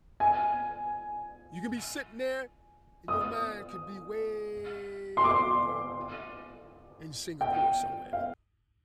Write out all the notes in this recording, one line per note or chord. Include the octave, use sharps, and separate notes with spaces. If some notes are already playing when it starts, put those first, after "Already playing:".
G#5
D#6
C6
D6
G5
F5